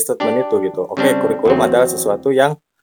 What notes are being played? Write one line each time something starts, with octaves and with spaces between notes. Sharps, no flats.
D4 G4 D5
C#3 G3 C4 D4
E2 F#3 C4